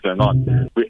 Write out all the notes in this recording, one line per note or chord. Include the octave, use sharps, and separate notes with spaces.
C3
B2